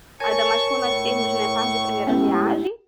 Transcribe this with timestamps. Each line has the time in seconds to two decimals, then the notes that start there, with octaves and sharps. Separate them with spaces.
0.20 A#4 C#5 G#5 A5 C#6
0.80 A2
2.07 G#3 B3 C#4 E4 G4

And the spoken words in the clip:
ainda mais por nós sermos né, de primeira viagem,